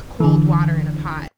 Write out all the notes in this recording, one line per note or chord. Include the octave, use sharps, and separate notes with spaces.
D3 E3